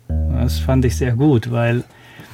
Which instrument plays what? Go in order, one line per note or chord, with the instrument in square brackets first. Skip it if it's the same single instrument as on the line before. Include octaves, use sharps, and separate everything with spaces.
[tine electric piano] D#2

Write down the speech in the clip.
Das fand ich sehr gut, weil